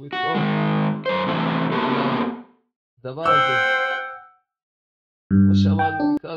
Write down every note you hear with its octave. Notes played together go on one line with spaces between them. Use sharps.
F#4
D#3 G#3
F#2 C5
C3 E3 A3
A#3 B3 F#4 G4 A4
C5 F#5 G5 E6
G2
G5
D4